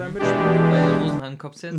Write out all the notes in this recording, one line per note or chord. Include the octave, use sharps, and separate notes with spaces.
B2 E3 G#3 D4 G4